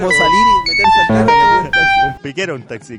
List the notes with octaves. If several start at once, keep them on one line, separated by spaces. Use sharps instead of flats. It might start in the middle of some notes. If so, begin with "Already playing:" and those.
B5
C#7
A5
A2
A#4
G5